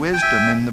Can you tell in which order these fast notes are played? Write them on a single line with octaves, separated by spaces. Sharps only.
G5 G#5 E5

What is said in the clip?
wisdom in the